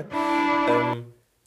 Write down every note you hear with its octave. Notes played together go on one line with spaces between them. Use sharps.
D4 E4